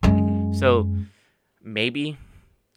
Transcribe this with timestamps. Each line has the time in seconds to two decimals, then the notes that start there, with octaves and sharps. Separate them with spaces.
0.03 F#2 G#3